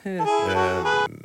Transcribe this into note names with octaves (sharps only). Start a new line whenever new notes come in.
A4
E4 G#4
B4
F#4 A4
G#4 B4